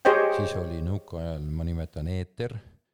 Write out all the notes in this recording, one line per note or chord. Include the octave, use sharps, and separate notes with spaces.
G4 G#4 C5 C#5 D#5 G5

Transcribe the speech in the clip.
siis oli nõukaajal, ma nimetan eeter,